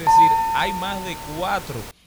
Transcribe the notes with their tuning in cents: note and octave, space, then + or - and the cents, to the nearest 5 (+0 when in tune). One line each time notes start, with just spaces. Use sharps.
A5 +40